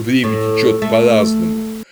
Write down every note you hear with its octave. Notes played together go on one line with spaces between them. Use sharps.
A2
A3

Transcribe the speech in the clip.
время течет по-разному